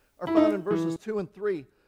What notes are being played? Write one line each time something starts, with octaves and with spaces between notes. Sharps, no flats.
E4
D#4
E3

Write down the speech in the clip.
are found in verses 2 and 3.